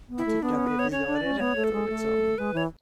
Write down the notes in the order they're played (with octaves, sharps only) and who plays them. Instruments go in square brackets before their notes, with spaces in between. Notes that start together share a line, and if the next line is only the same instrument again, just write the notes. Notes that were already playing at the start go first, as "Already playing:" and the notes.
[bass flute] B3
[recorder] E4
[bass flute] A3
[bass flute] B3 [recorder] D4
[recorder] C#4
B4
C#5
[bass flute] C#4 [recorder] C#5
[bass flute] D4
[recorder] D5
[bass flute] C#4
[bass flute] B3 [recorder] C#5
[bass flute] A3
[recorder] A4
[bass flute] G#3
A3
[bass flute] G#3 [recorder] B4
[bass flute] E3 [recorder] C#5